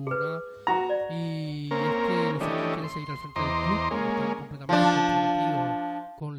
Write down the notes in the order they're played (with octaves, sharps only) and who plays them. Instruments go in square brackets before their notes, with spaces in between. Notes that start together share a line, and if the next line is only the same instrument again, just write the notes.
[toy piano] G#4 B4
[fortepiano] F#4 A#5
[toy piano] D5
[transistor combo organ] A#3 C4 C#4 A#4
E3 A3 C#4 D4 G4 D#5
C6
E2 C5 D#5 A#5 C6 D6
G#3 A#3 C#4
[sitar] F3 D4